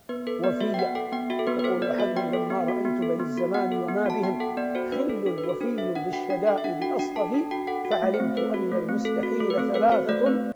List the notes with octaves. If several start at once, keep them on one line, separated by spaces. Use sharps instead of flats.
B3 B4
A4 B4
B3 D5
F#4 E5
G5
B3 F#5
A4 G5
B3 G5
F#4 E5
A4
B3 B4
B4
A4 C5
B3 D5
F#4 E5
B3 G5
A4
B3
F#4
B3
A4
B3
F#4
B3 F#5
A4
B3
F#4 A5
B3 G5
A4 F#5
B3 D5
F#4 C5
D4 B4
A4
D4 A4
B4
F#4
A4
D4 C5
A4 E5
D4 F#5
F#4 G5
D4 G5
A4 G5
E5
D4 F#5
F#4 G5
D4 G5
A4 A5
D4
F#4 G5
A4 F#5
F#4
E5
A3
C5
C4
A4 B4
F#4
A3
C4
A4
F#4
A3 A4
B4
C4 A4
A4 B4
F#4 C5
A3 D5
C4 B4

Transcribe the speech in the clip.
وفيا. يقول أحدهم لما رأيت بني الزمان وما بهم خل وفي للشدائد أصطفي فعلمت أن المستحيل ثلاثة